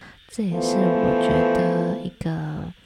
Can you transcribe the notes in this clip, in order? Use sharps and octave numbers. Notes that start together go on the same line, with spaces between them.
E3 F3 A3 B3